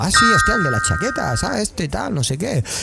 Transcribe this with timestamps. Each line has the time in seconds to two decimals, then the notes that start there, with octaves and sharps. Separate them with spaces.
0.14 D#6 F6 G6 A#6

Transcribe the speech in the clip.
ah, sí, hostia, el de las chaquetas, ah, este tal, no sé qué.